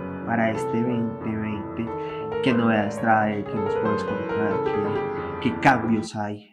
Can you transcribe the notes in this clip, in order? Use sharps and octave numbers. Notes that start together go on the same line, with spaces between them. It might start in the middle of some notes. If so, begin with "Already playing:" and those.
Already playing: G1 F#2 C#3 B4
E3
C3 A4
F#1
F2
E3
D#3 A4
A4
A1
A#4
C5
G#2 B4
D5
A1
C#5
C#3
G#4
G1 A4
A#4
B4
F#2 C5
B4
E3
A#4
C#3 A4
G4
G#4
G1
G4
F2
E3
F3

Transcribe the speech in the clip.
para este 2020. ¿Qué novedades trae? ¿Qué nos puedes contar? ¿Qué, cambios hay?